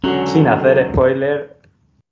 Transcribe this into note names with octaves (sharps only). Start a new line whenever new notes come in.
E1 D3 F#3 C#4 F#4 A4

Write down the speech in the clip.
sin hacer spoiler,